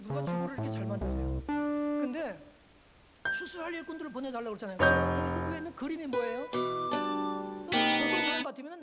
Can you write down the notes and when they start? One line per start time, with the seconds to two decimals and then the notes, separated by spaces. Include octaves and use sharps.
0.10 C#3
0.27 F3
0.58 A2
1.01 C2
1.49 D4
3.25 G6
4.79 F1 C#5 D#5 G6
6.13 B4
6.53 B2 E3 D6
6.91 D2 G3 D4 A5
7.73 C3 A#3 B3 D#4 G5
8.10 A5